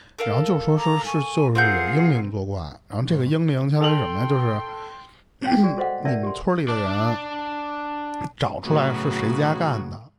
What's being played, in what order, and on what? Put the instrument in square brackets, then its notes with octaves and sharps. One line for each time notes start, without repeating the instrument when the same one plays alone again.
[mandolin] A4 A#4 F5
[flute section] A#5 D6
G#5 C#6
[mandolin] C4 A#4 G6 [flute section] F4 G#4 F#5
[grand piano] A4 F7 F#7 [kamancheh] G5 C6
[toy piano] C#5 F5 G5
F#4 G#4 D5
F#4 A4 C5 D#5 F5 F#5
A#4 C#5 D5 E5 A5
G4 C6
[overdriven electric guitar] D4 D5
[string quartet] A2 C#3 F#3 B3 F#4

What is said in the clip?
然后就说说是就是有英灵作怪，然后这个英灵相当于什么呀？就是你们村里的人找出来是谁家干的，